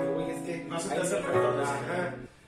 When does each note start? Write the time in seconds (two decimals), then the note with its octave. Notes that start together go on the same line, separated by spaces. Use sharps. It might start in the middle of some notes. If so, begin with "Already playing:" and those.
Already playing: C#3 E3 B3 C#5
1.23 C#5
1.33 B2 A3 C#4 D#5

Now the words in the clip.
que voy es que... No se te hace Ajá.